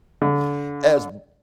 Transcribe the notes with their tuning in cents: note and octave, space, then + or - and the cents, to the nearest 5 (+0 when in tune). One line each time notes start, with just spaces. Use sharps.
D3 -30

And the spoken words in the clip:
As